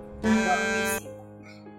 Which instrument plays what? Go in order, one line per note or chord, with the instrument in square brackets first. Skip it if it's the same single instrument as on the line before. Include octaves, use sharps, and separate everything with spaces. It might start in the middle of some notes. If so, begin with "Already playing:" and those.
[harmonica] G3 [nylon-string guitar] A3